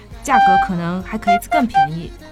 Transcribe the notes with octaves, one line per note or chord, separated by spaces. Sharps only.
G5
F5
F5
G5